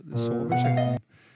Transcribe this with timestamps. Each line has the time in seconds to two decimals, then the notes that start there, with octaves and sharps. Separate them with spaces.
0.13 A#2
0.51 B2 F#5
0.64 F5
0.77 D#5